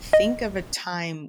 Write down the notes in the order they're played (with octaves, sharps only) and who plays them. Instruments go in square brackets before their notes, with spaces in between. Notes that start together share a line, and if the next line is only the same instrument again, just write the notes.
[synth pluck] D#5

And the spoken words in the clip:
think of a time